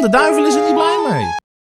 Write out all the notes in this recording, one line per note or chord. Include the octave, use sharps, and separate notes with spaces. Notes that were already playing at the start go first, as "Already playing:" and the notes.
Already playing: E5
G#4
G#5
F5
B5
A5
G#5